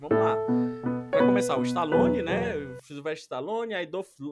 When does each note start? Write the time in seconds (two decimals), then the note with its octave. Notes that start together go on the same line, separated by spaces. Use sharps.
0.11 A2 A3 A4
0.48 B2 B3
0.83 B2 B3
1.13 C#5
1.20 B2 B3 B4
1.55 B2 B3
1.92 E2 B2 F#3 B4
2.28 E2 B2 F#3